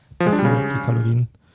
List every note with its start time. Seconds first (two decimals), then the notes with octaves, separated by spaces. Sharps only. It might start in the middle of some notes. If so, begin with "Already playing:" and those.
0.20 F3
0.26 G#3
0.33 D4
0.39 G3
0.45 C#3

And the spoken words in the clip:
dafür, die Kalorien